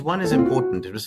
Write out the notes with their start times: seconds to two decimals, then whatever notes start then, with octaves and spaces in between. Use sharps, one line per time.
0.24 A4
0.31 C4
0.38 F4
0.45 F#4